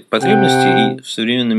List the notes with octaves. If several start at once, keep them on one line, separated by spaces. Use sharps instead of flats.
C3 F#5 G5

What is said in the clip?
потребности, и в современном